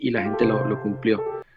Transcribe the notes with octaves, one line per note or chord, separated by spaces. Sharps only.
F4
G4
A4
C3 C5
A4
G4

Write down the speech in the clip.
y la gente lo, lo cumplió.